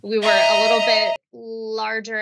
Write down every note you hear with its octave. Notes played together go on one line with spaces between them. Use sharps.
D#5 E5 A#5